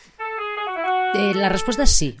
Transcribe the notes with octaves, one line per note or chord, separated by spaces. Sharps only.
A4
G#4
G#4
F#4
E4
F#4
A4